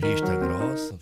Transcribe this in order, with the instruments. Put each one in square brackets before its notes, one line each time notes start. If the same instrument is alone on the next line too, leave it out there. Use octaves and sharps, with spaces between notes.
[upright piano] D#3 [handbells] A#4
[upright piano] F#3
C4
D#4